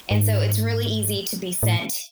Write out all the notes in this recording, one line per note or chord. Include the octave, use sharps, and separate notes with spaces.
G#2
A2